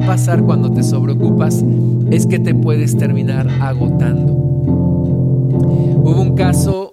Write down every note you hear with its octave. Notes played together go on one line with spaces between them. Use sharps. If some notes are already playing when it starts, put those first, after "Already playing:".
Already playing: B1
A2 F3 G#3
B1
A2 F3 G#3
B1
A2 F3 G#3
B1
A2 F3 G#3
F1
F2 D3 F3
F1
F2 D3 F3
F1
F2 D3 F3
F1
F2 D3 F3